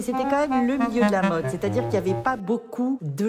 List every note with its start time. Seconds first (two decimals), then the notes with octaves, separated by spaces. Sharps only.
0.13 C4
0.23 C#4
0.50 C4
0.79 A#3
1.01 G#3
1.22 G3
1.43 C3
1.64 G#2
1.78 A#2
1.91 G#2
2.06 A#2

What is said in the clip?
c'était quand même le milieu de la mode, c'est-à-dire qu'il n'y avait pas beaucoup de